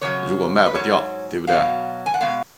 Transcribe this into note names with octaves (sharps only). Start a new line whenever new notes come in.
F#2 C#3 F#3 C#5
B4
G#2 F#3 C#5
B2 F#3 F5
G#5
F#5
B2 G#3 F5